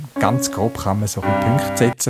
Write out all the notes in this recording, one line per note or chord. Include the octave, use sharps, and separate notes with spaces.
C#4
G2 C3 G3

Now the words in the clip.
ganz grob, kann man so ein bisschen Punkte setzen.